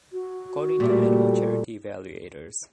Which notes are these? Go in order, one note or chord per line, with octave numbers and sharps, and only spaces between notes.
F#4
A#2 G3 A3